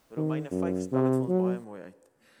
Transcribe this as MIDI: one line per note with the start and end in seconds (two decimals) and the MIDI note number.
0.17 0.40 51
0.51 0.83 42
0.92 1.23 48
1.28 1.53 54